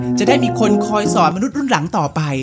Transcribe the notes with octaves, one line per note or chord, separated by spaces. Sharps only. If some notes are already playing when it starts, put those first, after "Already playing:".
Already playing: B2
F4
G#3
F3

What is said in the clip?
จะได้มีคนคอยสอนมนุษย์รุ่นหลังต่อไป